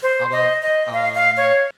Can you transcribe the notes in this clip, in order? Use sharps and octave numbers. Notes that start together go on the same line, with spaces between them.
C5
D#5
D#5
F5
F5
C#5